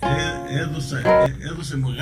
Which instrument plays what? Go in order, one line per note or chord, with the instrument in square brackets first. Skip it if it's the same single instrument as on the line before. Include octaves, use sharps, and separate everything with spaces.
[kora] C#4 F4
[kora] F#3 C4 A#4 [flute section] B4 D#5 B5